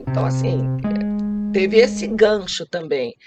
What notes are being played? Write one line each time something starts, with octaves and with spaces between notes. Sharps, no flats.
C3
G#3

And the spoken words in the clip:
Então, assim, teve esse gancho também.